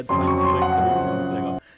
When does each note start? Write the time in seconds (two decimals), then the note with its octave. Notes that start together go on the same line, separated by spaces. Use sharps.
0.09 F2 C#3 F#3 C6
0.27 C#6
0.45 C6
0.62 F#5
0.79 F#2 C#3 F3